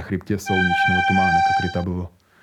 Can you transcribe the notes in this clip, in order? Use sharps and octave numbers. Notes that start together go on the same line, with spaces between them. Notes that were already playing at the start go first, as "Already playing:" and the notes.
G5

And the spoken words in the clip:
хребте солнечного тумана, как ретабло.